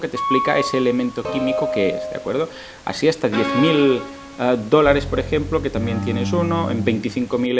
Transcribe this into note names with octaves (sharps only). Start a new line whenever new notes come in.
C#6
C4 A4 C5 D#5
C#4
F1
G2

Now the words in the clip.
que te explica ese elemento químico que es, ¿de acuerdo? Así hasta 10.000 dólares, por ejemplo, que también tienes uno, en 25.000